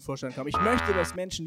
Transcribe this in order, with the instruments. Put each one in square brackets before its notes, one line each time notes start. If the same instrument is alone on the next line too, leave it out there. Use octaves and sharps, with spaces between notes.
[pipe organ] E2 [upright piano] D#6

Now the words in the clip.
Vorschein kommen. Ich möchte, dass Menschen